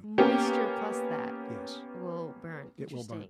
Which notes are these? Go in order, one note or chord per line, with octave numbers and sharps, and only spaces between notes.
A#3 B3 C#4 G4